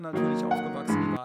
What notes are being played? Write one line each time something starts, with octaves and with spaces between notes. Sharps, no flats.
D#3 F#3 A#3 D#4
F#5
G2 E3 G#3